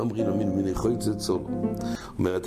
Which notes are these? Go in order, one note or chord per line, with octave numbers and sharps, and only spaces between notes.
A#2 F3 C#4
G#2 F3
G#2 F3 B3
A3
A#3